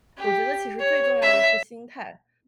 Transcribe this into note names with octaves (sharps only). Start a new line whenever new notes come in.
G4
C#5
E5